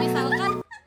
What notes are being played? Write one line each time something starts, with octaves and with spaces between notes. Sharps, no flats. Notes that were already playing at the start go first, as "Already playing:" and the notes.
Already playing: B2 F#3 A3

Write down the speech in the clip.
misalkan